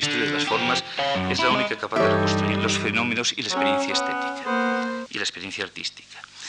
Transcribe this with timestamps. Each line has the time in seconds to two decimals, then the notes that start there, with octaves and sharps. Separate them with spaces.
0.03 D3
0.48 F3 G4
0.99 C#5 F5
1.15 F#2
1.39 E4
1.51 G#3 D#5
1.96 G2 E3 G3 D#4 G4 A4 C#5 E5
3.50 F#3 C#4 C#5
3.91 B3 C#4
4.45 A#3 B3 C5